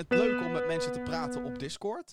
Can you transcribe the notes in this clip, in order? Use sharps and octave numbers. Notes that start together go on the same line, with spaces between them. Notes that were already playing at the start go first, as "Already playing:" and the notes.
B3 B4 E7